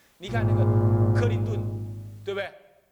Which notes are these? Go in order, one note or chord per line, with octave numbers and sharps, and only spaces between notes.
G#1 A#2